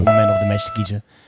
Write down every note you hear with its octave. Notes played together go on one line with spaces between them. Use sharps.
E5